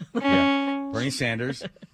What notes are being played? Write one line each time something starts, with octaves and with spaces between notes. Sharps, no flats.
C#4